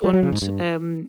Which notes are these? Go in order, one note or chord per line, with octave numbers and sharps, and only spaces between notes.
G3
F#3
C#3
G#2
G2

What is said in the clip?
und ähm,